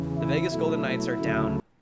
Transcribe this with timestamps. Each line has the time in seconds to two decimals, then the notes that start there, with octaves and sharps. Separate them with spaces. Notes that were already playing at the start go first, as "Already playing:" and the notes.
Already playing: E2 C#3 E3
0.17 E4
0.51 B2 F#3 A3 E4
0.85 E4
1.18 D2 C#3 F#3 A3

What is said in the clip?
the Vegas Golden Knights are down